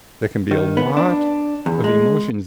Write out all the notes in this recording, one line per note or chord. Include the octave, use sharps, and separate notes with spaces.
D#3
B3
D4
E2
G#3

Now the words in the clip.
there can be a lot of emotions